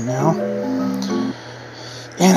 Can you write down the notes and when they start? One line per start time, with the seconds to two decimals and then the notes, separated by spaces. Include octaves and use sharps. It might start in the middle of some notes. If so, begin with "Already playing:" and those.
0.07 D#5
0.19 G#3 F4 F#4 G#4 F5
0.37 B4 D5
0.63 C4
0.79 G3
1.09 A3 C4 F4 A4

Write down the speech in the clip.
now. And